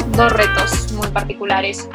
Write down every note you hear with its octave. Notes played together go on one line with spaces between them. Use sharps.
D5
A4
G4